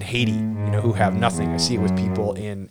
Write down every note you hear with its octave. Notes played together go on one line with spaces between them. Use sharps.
A2
G#2
F#2
E2
F#2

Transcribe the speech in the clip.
Haiti, you know, who have nothing. I see it with people in